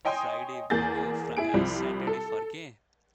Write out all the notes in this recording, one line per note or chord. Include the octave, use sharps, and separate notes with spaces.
C#5 D#5 G5 G#5 C6 D#6
E2 A#3 G#4 G6 A6
E4 G#4 D7
C2 F3 G3
A4